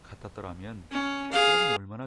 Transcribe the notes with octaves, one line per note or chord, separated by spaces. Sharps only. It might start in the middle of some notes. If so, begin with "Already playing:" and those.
C#4
G#4 F5